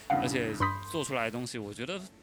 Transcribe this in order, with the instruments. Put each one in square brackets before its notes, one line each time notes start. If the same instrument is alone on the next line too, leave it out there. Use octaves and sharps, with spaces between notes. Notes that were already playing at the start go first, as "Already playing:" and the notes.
[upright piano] E2 G2 C#3 [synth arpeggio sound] F5 F#5
[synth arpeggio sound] G2 B5 D#6 [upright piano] C6 G6 B6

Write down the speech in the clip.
而且做出来的东西，我觉得